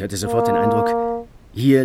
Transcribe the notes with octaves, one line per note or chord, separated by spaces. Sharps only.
A#3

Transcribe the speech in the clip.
hatte sofort den Eindruck, hier